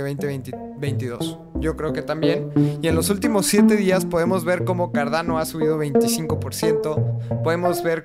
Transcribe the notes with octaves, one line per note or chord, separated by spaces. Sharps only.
G2
A#3
A2
E3
C2
C3
D3
D3
F2
D4
A3
F3
A#2
A#2
A#3
C2
A#3
A#3
G1
A3
A#2
A#2
F4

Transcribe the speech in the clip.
2022. Yo creo que también. Y en los últimos siete días podemos ver cómo Cardano ha subido 25%. Podemos ver